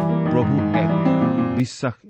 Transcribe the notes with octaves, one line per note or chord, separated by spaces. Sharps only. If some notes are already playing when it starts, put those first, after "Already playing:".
Already playing: E3 G3
A#3
D#3
G#2
G#2
E3
G3
C4
A#2
A#2